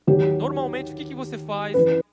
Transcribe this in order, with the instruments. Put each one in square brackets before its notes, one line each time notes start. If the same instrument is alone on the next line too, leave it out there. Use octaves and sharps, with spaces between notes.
[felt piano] D#2 D#3 F#3 G4
F#2 E3 B4